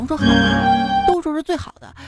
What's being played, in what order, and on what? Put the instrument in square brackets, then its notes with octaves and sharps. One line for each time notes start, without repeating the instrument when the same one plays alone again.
[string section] C2 G2 A#3 C#4 G6 G#6
G5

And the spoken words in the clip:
我说好啊，都说是最好的。